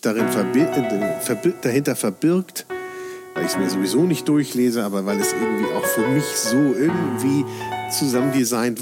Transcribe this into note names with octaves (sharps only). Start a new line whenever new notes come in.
B2 F#3 E5
E5
F#5
E5
E5
F#4
F#4
E4
B2 F#3 C#4
A4
F#4
A4
B4
B4
C#5
A4
B4
C#5
A2 F#3
A5
F#5
F#4
E4